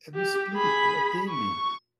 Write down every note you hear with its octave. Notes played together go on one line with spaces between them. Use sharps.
G4
G#4 B5
C#6